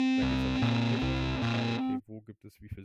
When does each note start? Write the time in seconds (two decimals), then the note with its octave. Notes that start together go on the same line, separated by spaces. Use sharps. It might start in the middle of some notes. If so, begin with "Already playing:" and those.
Already playing: C4
0.22 C2
0.62 A#2
1.02 C2
1.42 A#2